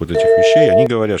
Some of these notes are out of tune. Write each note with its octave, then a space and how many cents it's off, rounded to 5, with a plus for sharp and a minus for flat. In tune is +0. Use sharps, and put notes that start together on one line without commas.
A#4 -45 E5 +0